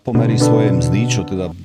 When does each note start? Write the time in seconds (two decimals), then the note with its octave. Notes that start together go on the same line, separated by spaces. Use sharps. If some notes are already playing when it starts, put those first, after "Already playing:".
0.15 B2 D3
0.40 B3 D4 A4
0.66 D3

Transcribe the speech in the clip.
pomery svojej mzdy, čo teda